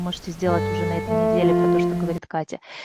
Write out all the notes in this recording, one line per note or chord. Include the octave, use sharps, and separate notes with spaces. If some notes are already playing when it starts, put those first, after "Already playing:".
G2 A4
A3
F3 F4